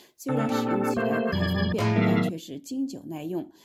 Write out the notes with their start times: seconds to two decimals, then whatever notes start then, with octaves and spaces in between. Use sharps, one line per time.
0.29 C#3 C4 D4 A4
0.49 A#2 G4
0.97 A3 A#3 C5
1.32 F2 A#2 E3 F#3 D5 G#6
1.78 F2 A2 G#3 F5 B5
1.96 D#3 F#3 B3 E5 F5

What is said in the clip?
虽然使用起来不太方便，但却是经久耐用，